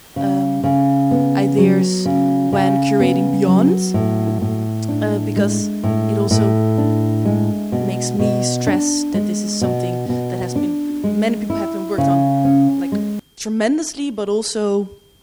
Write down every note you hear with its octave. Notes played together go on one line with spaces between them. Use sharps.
C#3
C#3
B3
F#3
C#3
C#3
B3
F#3
A2
A2
D4
G#3
A2
A2
D4
G#3
B2
B2
D4
G#3
B2
B2
D4
G#3
E4
C#3
C#4
G#3